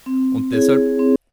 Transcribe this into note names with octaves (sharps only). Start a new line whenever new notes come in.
C4
E4 G#4 C#5
C4